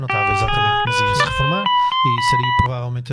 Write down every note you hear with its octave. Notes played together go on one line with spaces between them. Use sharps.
G4
G#4
B4
D5
C5
B5
C6
B5
B5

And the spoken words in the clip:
não estava, exatamente, mas ia se reformar e seria provavelmente